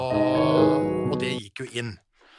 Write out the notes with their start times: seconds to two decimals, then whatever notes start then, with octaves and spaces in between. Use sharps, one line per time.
0.10 G#2 D#5
0.29 D#5
0.35 D#3 C#5
0.51 B4
0.58 G#2 G#4
0.82 F#3
1.05 B2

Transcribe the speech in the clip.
Så, og det gikk jo inn.